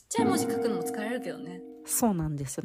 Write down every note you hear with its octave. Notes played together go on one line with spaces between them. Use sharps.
C4 D#4 A#4 F5 F#5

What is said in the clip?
ちっちゃい文字書くのも疲れるけどね。そうなんですよ。